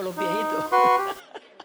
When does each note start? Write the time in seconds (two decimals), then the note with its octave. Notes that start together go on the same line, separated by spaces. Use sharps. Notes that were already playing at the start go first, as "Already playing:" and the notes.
0.17 D#4
0.72 F#4 B4 C6 C#6
0.98 G4